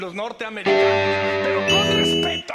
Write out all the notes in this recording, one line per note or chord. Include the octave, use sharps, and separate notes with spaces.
G3 D4 G4 E5
E2 E7 F#7